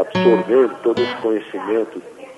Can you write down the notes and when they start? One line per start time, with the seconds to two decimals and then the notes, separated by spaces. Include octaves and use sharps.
0.15 F#3
0.97 B3